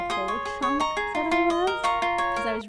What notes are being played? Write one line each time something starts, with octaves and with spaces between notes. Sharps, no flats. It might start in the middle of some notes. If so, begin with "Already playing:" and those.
Already playing: F4
G#4 C6 D#6
C#5
G#4
C#5
D#5 A#5 C#6
G#4
F4
F4
D#5
A#4
F4 A#5 C#6
F4
C#5
A#4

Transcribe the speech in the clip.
whole chunk that I love because I was